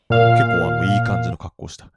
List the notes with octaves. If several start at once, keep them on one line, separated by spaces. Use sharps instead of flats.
A#2 F5